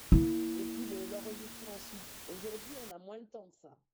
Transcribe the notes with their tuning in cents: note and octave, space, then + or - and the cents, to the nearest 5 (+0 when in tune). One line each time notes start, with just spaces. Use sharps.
A#3 +0 E4 -5